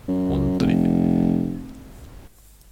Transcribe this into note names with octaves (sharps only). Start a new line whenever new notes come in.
F#2
F1